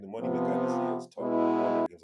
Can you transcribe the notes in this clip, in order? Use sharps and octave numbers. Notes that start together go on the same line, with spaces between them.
C3 F3 B3
B2 G#3 B3 E4